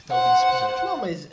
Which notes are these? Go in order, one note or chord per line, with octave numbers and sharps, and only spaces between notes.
C5 F#5